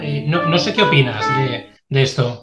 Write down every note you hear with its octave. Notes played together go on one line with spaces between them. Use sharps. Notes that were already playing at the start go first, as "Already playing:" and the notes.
Already playing: G#2 F#3 A3
G#2 G#3 D4 D5
F#2 C#3 G#3 D4 B4
G#2 G#3 C#4 A4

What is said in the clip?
Eh, no, no sé qué opinas de, de esto.